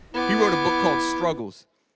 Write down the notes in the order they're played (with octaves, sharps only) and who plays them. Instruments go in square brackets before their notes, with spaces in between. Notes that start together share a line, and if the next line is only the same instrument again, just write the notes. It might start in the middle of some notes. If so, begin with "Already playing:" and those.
[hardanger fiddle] B3 D6 [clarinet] E4